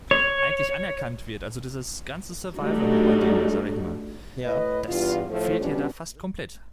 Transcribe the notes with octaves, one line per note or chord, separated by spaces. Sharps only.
C#5
F#3 G3 A3 D4 D#4 F#4
A2 B4 D#5
E2 G2 F4
A2 F3 A3
B2 G3 C#4 D4